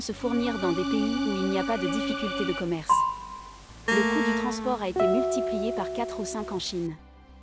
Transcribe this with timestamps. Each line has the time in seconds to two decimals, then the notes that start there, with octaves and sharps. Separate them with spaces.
0.10 C#4 D6 F#6
2.89 B5 C6
3.88 A3 A#3
4.96 F#4 E5